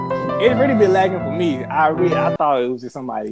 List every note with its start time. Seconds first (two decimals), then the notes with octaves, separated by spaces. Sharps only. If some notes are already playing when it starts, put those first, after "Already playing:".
Already playing: C3 F3 B5
0.10 C5
0.29 D5
0.47 A2 E3 E5
0.57 F5
0.66 E5
1.20 A2 F3 E5
1.94 C3 E3
2.11 D5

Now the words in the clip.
it's really been lagging for me. I really, I thought it was just somebody.